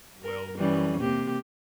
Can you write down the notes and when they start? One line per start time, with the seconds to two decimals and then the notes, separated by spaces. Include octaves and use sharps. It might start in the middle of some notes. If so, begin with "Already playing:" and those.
0.23 A#4
0.58 E3 G3 C#4
1.00 C3 A#3 G4